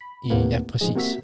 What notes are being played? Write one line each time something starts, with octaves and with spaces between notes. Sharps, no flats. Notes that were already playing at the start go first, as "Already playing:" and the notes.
B5
D#2 A2 C3 A#3 B3
G#2 F3 G#3
C3 A#3 F#4 E5 B6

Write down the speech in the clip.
i, ja, præcis.